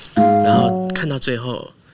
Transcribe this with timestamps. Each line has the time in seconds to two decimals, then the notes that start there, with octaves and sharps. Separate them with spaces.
0.17 G#2 F5
0.53 F#3